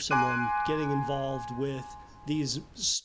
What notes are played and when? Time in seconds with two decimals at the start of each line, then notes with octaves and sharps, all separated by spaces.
0.11 G#5 A#5 C6 D6 F#6 D#7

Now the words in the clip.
someone getting involved with these